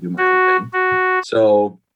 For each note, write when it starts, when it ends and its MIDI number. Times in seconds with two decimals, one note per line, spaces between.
0.18 0.57 66
0.73 1.19 66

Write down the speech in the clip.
do my own thing. So